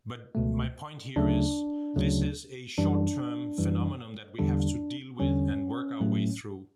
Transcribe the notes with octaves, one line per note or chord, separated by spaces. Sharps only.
C#2 B2 A3
D2 C#3 F#3 A3 D4
D2 C#3 F#3 A3
F#2 E3 G3 D4
F#2 E3 G3
E2 D3 G3 D4
E2 D3 G3 C#4
A2 F#3 A3